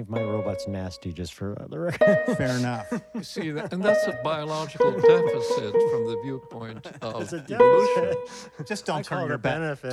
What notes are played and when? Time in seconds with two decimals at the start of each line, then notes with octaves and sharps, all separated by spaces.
0.16 C#5
2.01 D#5
3.88 D#5
4.80 B4
5.03 A#4
5.27 C#5
5.50 B4
5.74 A#4
7.60 B4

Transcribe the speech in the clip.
of my robots nasty, just for uh, the record. fair enough. You see, and that's a biological deficit from the viewpoint of It's a evolution. Just don't call turn your back. benefit.